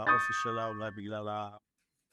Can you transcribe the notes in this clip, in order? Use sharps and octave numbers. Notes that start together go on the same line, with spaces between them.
C#6 D#6 G6 A6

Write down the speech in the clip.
האופי שלה, אולי בגלל